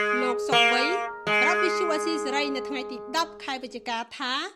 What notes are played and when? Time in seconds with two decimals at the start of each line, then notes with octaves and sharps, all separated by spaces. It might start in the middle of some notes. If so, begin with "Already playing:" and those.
Already playing: G#3
0.52 A#3
1.27 G#3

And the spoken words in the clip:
លោកសុកវ័យ ប្រាប់វិសុអស៊ីសេរីនៅថ្ងៃទី10ខែវិច្ឆិកាថា